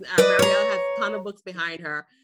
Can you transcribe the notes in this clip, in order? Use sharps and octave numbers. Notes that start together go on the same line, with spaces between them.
B4 D5 D#5
C#5 A#5